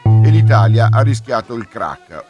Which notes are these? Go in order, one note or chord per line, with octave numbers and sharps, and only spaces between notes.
A2